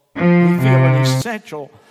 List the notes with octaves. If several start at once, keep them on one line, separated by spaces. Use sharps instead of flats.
F3
C3